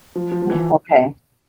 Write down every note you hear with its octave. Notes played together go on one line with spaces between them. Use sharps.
F3
F3
F3
E3